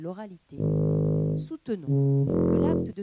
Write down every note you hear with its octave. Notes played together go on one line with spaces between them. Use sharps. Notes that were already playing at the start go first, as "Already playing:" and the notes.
G#1
C#3
F1